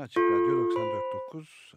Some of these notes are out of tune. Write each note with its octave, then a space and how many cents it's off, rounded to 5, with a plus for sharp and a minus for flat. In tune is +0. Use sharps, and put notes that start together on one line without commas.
F4 +0 A4 +0 C#6 -40
C5 +0 B5 +0